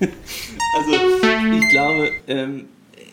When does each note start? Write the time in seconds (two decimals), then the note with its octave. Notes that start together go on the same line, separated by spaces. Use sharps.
0.60 A#5
0.93 F#4
1.23 A3
1.62 C7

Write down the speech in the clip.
also ich glaube, ähm,